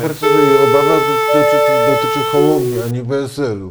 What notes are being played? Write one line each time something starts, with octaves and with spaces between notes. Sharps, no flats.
G#4 A4
D5
F#4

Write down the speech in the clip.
doprecyzuję, obawa do- dotyczy, dotyczy Hołowni, a nie PSL-u.